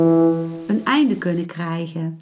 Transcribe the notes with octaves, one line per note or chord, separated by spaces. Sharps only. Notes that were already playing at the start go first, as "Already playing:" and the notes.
Already playing: E3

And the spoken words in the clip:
een einde kunnen krijgen